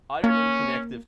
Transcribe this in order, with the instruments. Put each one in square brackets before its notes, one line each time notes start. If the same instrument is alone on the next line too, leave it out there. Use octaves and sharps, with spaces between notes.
[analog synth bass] A#3 [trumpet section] C#4